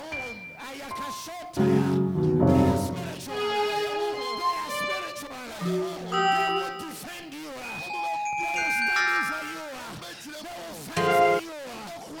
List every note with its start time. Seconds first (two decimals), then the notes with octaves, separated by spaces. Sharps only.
0.12 D7
0.91 C6
1.57 C#3 F#3 G#3
1.87 F#2
2.15 D#2 B2
2.39 F1 B1 G2 C4 C#5
3.29 G#4
4.15 C6
4.68 D5
5.61 F3 F#4
6.12 G4 D#6 E6
7.64 D#7
7.90 G#5
8.25 D7 D#7
8.56 F#6 G6 C7 D7 F7
8.82 G6
8.96 D6 E6 F6 A6 A#6 C7
10.96 F3 G#3 F5